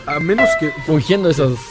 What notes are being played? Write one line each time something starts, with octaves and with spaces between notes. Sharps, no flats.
C7
E5 B6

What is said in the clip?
A menos que fungiendo esas